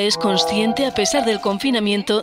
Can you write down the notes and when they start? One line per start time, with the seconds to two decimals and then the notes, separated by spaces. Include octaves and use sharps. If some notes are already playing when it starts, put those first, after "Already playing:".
0.10 E3 A#5 C6
0.39 F5 G5
0.67 F5 G5
0.95 E5 F#5
1.16 F5 G5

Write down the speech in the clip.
es consciente, a pesar del confinamiento,